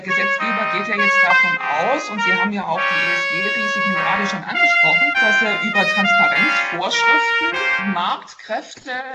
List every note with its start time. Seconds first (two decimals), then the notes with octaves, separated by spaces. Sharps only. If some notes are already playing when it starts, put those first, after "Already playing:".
0.09 C#5
0.39 G3 C4 D#4 D#5
0.99 C#5
1.28 C5
1.58 C4 G4 G#4
2.17 A#4
2.77 G3 C#4 G4 C#5
3.95 G3 A#3 D#4 G4
4.55 F5
5.15 C4 F4 G5
5.45 F5
5.74 D#5
6.04 F5
6.34 G3 C#4 F4 F5
6.93 A#4
7.53 A#3 C#4 G4 C5